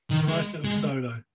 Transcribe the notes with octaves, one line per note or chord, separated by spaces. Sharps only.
D#3
G#3
G#3